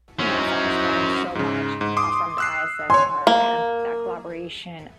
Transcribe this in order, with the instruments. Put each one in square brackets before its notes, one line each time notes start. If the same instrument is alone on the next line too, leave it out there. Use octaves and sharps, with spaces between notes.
[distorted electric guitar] F#3 C#4 [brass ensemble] D#4 E4 C5
[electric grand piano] G#2 C#3
G#2
C6 D6 D#6
E6 F#6 C7
[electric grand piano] C#5 G#5 [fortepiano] C6
[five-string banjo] A#3